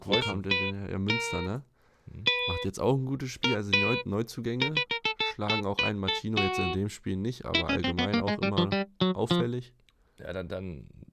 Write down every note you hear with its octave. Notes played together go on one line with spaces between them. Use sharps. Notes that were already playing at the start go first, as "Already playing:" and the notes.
A4
A#4
B4
A#4
B4
A#4
B4
A#4
B4
A#4
A4
A4
A4
B4
A4
F#4
E4
C#4
C4
B3
A#3
G#3
G3
F3
G3
F#3
F3